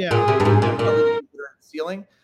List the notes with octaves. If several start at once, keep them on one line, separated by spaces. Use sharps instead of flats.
A#2 G#4
C3
G2
G#2
A#2
A#2 A#4